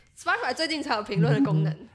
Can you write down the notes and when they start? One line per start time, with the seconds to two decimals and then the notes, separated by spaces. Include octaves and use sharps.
1.15 E3
1.26 D3
1.37 C#4
1.48 D#3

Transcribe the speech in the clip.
Spotify 最近才有评论的功能，